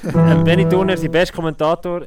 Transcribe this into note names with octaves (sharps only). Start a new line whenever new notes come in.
G2 E3
E3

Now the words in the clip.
Ähm, Benny Turner, sein bester Kommentator...